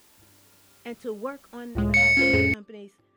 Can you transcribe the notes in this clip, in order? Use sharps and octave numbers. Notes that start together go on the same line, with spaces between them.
C#2 A2 G#3
C#5 F5 C#7
C#4 F4 C5
F2 A2 G#4